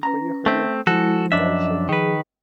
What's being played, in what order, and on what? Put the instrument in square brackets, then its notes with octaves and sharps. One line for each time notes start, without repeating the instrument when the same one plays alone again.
[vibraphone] C#4 B4 [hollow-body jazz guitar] A#5
[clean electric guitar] A3 C4 [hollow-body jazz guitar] E5
[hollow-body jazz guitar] F3 [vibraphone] G#3 E4 [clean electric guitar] F#4 A4
[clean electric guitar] F#2 D4 E5 [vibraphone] D#5
[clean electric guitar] D#3 B4 [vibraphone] G#4